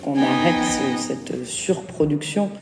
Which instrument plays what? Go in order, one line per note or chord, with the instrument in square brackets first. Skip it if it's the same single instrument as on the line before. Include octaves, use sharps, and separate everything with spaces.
[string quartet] B3 D#4 D#5 G5 G#5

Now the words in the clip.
qu'on arrête cette surproduction.